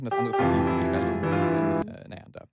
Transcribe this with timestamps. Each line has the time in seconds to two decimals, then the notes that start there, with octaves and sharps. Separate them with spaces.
0.11 G4
0.33 G4
0.38 F2 C3 E3 F4
0.67 E4
0.95 F4
1.23 G2 E3 E4
1.32 F4
1.42 E4